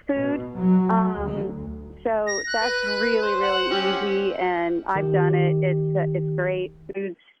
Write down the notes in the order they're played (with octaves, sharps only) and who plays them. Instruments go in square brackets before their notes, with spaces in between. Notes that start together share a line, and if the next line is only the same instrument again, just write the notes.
[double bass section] B2
F#3
D2
[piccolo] A#6
F#6
[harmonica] B4
C5 C6
[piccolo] F#5
[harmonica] C4 C#4 G4
[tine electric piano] D#3 G4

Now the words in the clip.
food. Um, mm-hmm. So that's really really easy, and I've done it. It's uh, it's great. Food's